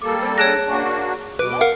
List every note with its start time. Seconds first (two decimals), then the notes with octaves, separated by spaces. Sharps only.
0.02 G3 A#3 A4 D6
0.38 G#4 C#5 A5 F#6 A#6 D7
0.69 A#3 D4 F#4
1.39 B2 B4 D6
1.61 A#4 F5 F#5